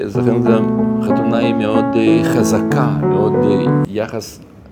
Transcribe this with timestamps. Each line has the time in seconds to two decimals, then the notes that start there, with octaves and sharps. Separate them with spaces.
0.15 B2
0.46 A3
0.78 A3
1.10 C#4
1.42 C#4
1.74 C#4
2.07 E3
2.39 A3
2.70 D3
3.02 F#3
3.34 B3
3.66 D3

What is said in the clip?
לכן גם חתונה היא מאוד אה, חזקה, מאוד אה, יחס